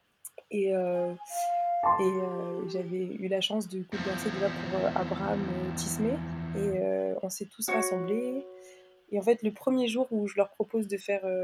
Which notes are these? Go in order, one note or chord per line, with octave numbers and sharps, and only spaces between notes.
G#5
F5
A5 C6
G4
E2 F3
F#4 B4 C#5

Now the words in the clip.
Et, et j'avais eu la chance du coup de danser déjà pour Abraham Tismé. Et on s'est tous rassemblés. Et en fait, le premier jour où je leur propose de faire